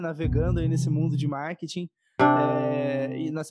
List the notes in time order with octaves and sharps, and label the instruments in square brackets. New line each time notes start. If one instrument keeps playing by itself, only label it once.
[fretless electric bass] A#1 E2 B2
C3 E3 F#3
[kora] C3 D4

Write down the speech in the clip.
navegando aí nesse mundo de marketing é, e nas